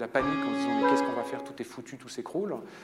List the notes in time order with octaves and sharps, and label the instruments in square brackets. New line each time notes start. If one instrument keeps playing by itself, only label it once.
[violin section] C#4 G#4 [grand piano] D6
[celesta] B4 B5 G6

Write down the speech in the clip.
la panique en se disant mais qu'est-ce qu'on va faire? Tout est foutu, tout s'écroule.